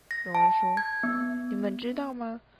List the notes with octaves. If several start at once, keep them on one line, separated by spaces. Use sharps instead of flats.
A#6
A5
G#6
B3